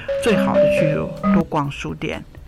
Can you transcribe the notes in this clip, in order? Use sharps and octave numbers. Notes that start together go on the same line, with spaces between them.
C#5
G3 C4 C#5
D5
D#3 C#5
G3